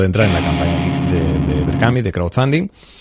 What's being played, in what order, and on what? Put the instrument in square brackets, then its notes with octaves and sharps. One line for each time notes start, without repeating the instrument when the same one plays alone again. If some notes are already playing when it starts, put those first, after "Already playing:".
[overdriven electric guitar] F2 C#3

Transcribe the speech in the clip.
de entrar en la campaña de, de Berkami, de crowdfunding,